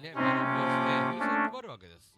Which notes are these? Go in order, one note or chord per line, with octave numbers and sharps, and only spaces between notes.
C3 C4 C#4 D#4
F3 A#3 D6
A3 C#4 D4